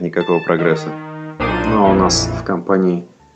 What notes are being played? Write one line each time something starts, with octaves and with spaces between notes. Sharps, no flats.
A5
D#3
B1 A#2 D4 D#4 C5 D#7
A#1 F2 E3